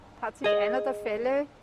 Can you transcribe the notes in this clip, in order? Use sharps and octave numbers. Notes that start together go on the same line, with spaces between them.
G#4 D#5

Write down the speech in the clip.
hat sich einer der Fälle,